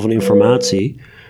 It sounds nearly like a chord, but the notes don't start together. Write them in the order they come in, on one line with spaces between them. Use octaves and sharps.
G3 B4 A#4